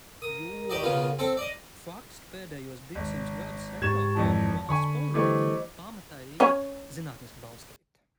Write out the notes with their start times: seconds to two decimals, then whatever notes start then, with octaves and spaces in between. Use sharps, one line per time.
0.22 A#4 D#6
0.70 G4 D5 D#5
0.82 C#3 B3 F4
1.19 C4 A4 A5
1.37 D5 D#5
2.95 G#1
3.82 G#2 G4 C#6 G#6 A6 E7
4.15 G#1 F2 E3 A5
4.69 D3 G#5 B5 C#6
5.14 E3 G3 A3 C5 D#5 D6
6.40 C#4 C#5 G#5